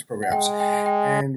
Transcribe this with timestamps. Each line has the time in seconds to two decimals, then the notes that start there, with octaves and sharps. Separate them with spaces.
0.23 F#5
0.32 G#3 G5
0.46 G#5
0.60 G5
0.73 G#5
0.86 G5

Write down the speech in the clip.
programs. And